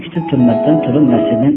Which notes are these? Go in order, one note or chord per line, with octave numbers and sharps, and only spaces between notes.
A5
E4 G#5
G#3
E5
G#3 F#5
B3
C#4 D5
E4
G#4 E5
G#3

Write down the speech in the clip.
kutib turmasdan turib masjiddan